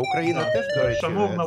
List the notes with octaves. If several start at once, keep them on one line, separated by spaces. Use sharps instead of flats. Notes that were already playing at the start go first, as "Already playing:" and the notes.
G5
F#5
G5
D#5
C#5
D5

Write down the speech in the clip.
Україна так, теж, до речі, шановна